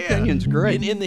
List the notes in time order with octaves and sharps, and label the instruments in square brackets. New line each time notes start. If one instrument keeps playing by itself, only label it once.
[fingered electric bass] G#1 D#3
F#3
C#3 G#3
A#3
G#3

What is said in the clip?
Your yeah. opinion's great. In, in the